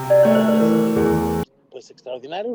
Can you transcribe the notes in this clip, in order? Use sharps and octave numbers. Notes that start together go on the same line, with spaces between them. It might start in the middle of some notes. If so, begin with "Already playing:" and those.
Already playing: C3
D5
A3 C#5
C5
B4
E3 A#4
E2 G#4